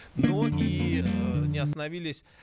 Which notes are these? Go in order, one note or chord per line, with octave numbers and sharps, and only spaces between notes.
C4
D3 A#3 D4
A#3 D4
F2
A3 C4
F2 A#3
C4
F2 G3 A#3
D3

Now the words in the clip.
Но и э, не остановились